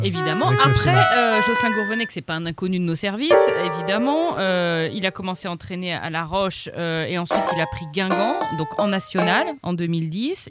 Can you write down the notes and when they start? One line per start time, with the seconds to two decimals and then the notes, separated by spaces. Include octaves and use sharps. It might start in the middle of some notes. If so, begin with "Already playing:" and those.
0.15 F#4
0.47 G#4
0.93 E5 F#5
1.32 B4
1.72 A6
3.31 G4 A4 A#4 C#5 D5
7.31 D#3 E3 G3 E5 A#5
7.47 C5 G#5 A#5
8.10 D4 F4 A#4
8.41 A4
8.79 D#5
9.18 G#3 A4